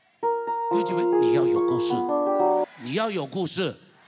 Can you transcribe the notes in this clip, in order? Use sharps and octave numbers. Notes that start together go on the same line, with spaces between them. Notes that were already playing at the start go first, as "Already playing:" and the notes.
A#4
A#5
F3
F5
G#4
C#6
B5
B3
D4
G4
F#3